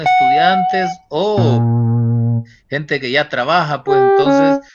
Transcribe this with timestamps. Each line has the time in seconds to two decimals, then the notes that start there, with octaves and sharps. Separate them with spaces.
0.06 F#5
1.37 A#2
3.88 G4
4.25 C#4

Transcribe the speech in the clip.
estudiantes o gente que ya trabaja, pues entonces